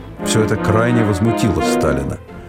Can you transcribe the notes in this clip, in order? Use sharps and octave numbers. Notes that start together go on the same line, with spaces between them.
F3 G#3 D4
F3 B3 D#4
F#3 D4 D#4
F3 G#3 D#4 F4
D#3 F#3 B3 D#4 F4